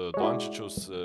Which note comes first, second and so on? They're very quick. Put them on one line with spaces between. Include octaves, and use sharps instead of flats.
C#5 G#3 F#4 E4 D5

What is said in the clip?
Dončičiaus,